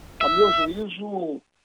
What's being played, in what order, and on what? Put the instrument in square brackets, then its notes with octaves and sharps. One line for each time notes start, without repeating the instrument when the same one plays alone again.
[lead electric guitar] E5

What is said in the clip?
a meu juízo,